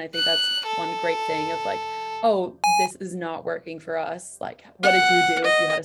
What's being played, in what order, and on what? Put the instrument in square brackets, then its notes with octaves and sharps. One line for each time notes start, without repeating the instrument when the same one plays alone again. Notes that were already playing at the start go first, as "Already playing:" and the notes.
[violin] F#6
A4
[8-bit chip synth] G#5
[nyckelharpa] F#5
D#5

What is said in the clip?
I think that's one great thing of like, oh, this is not working for us. Like, what did you do if you had a